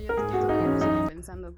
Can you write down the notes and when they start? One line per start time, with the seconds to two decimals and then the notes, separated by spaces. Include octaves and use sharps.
0.09 A#4
0.17 G#2 G#4
0.33 F#4
0.39 G#2
0.49 D#4
0.60 E3
0.65 C#4
0.81 F#2 D#4